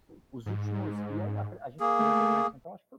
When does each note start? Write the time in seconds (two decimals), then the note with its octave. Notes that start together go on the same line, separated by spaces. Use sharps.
0.46 G#2
1.80 A#3 G#4
1.99 A3